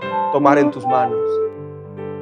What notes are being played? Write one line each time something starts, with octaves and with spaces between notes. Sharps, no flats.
A5
D4
G5
A4